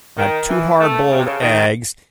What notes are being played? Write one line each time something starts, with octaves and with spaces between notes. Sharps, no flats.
D#3
E3
A3
C#3
C3
C#3
D#3